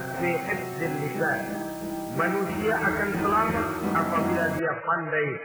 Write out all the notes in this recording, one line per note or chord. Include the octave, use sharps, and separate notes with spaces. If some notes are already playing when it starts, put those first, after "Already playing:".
Already playing: C3 F#3 C4 F#4
C3 F#3 C4 F#4
C3 F#3 C4 F#4
C3 F#3 C4 F#4
E3 G3 D#4 G4
E3 G3 D#4 G4
E3 G3 D#4 G4
E3 G3 D#4 G4
E2 D#3 F#3
E2 D#3 F#3
E2 D#3 F#3
E2 D#3 F#3
F#2 E3 G3 B3 D#4
F#2 E3 G3 B3 D#4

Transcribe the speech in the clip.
fi hifdzil lisan. Manusia akan selamat apabila dia pandai